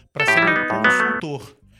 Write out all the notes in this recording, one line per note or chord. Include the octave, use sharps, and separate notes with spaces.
A4
A2 G4
G3 E4
D#4
B3
A2
F#3 B3
A3